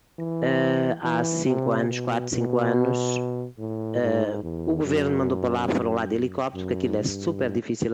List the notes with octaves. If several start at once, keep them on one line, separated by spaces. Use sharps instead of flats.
E3
E3
C3
B2
B2
A2
G#2
E2
F#2
F#2
G2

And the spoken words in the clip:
uh, há cinco anos, quatro, cinco anos, uh, o governo mandou para lá, foram lá de helicóptero, porque aquilo é super difícil